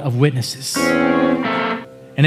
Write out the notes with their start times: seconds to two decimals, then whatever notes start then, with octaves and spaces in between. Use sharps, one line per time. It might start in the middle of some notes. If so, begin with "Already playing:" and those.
0.76 E2 C4 C#4
1.44 A#3 A4 E5